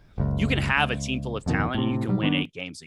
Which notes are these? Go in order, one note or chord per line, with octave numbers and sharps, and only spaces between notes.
F#1 C#2
C#2
D1 F2 B2 D#3
A2 C3
B2 F#3 G3
D#3 B3 C4 D4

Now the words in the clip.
You can have a team full of talent and you can win eight games a